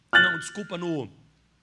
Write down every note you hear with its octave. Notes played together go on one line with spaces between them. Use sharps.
F6 F#6 A6 F#7